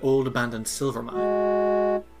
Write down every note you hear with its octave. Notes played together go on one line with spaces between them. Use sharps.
G#3 F#4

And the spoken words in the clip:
old abandoned silver mine.